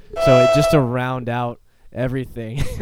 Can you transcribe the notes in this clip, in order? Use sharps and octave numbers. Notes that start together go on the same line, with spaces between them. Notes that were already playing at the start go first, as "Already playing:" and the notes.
E5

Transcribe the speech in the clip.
so it just to round out everything